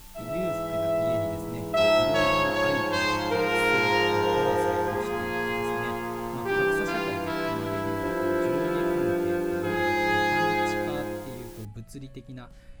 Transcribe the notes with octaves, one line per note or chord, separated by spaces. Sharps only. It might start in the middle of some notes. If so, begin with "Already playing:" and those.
G#2 E3 E5
G#2 F3 E5
C#5
C#5
C5
G#2 F3 A#4
A#2 F3 G#4
G2 E3 G4
F4
E4
E4
G2 F3
G#2 F3 G#4